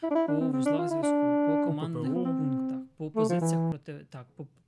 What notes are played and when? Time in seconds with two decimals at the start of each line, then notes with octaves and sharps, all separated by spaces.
0.03 E4
0.11 D4
0.15 E4
0.28 D4
0.40 C4
0.53 C4
0.66 D4
0.78 F4
0.90 E4
1.03 D4
2.03 C4
2.15 B3
2.25 C4
3.16 A3
3.29 F3
3.41 E3